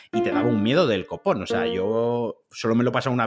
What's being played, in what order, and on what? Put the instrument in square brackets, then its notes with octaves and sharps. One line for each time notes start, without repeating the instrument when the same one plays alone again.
[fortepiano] F4
D4
A#3